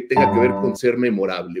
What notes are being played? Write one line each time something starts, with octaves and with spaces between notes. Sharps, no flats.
G2 A5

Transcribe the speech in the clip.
tenga que ver con ser memorable.